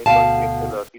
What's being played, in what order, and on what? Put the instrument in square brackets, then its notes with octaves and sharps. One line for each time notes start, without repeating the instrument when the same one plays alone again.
[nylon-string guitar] D2 B2 F5 A5